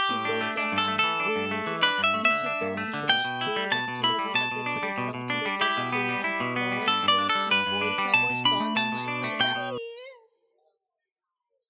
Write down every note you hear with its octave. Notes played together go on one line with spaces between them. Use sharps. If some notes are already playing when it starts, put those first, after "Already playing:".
Already playing: G4
A2
D4
A3
D4
G2
A4
A3
E3 A4
D4
G2
A3
E3
D4 B4
G2
E5
A3
E5
D3
D4
G2
A3
D3
B2 G5
B2
E4
G3
B2 A5
B2
E4 B5
G3
B2 A5
B2
D4
G3
B2
B2
D4
G3
E4 G4
B2
B3
G3
E4
B2
B3
G3
G2 A4
G2
D5
D4
A4
G3
G2 B4
G2
D4
G3
B2 A5
B2
D4 B5
A3
B2 A5
B2
D4
A3
B2 G5
B2